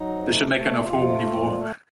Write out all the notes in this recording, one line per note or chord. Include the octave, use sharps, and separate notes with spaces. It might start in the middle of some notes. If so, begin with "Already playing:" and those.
Already playing: F#3 D#4
F2
A3
C3
A3
C3
F2 F4
C3
A3
F2
A#2
A3